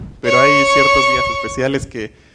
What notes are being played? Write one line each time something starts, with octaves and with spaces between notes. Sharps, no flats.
C#5 C#6